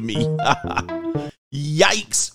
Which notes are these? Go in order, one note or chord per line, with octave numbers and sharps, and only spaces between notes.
D#3
F5
F2
E4
D3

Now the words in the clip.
me. Yikes.